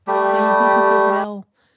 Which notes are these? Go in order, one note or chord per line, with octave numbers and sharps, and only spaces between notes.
G3 A3 G4